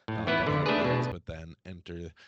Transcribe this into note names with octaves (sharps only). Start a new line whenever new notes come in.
A2
E3 B3 E4 B4
D3
A3 D4 G#4 B4
B2